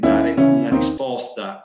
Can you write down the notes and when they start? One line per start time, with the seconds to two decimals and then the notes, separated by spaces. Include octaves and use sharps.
0.03 D#2 C#4 E4
0.37 C#3 E3 C#4 E4
0.71 D#2 C4 D#4